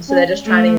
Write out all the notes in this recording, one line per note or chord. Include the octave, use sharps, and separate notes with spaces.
C#4
A3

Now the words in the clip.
so they're just trying to, you